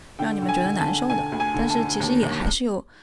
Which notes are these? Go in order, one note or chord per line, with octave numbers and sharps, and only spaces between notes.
D3 G5
D3
G#5
D3
A5
D3
D3 G#5
D2
G#5
D3
A5
D3
D#2
D#2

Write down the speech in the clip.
让你们觉得难受的，但是其实也还是有